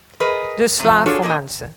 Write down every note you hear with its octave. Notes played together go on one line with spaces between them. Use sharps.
G#4 A#4 B4 D#5
C3 F3
D4 F4 F#4 G#4 A4 C#5
A#2 A#3 C5 D#5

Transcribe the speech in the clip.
dus slaaf voor mensen.